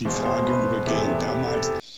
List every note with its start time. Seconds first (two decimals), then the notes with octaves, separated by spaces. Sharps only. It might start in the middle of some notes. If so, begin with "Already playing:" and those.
0.05 E2 B2 G#3 B3 C5
0.25 C5
0.46 B4
0.86 E2 C3 E3 A3
1.27 G4
1.48 A4